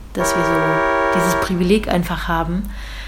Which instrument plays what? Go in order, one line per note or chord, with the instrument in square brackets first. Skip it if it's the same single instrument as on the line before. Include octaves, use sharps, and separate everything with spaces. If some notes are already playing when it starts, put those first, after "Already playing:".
[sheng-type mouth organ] E4 G4 A#4 C#5